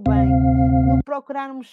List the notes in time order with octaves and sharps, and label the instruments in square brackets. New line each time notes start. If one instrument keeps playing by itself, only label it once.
[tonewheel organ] D2 C3 C4 F5